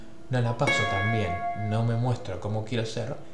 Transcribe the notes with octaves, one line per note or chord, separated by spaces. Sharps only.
B5
C#5 F5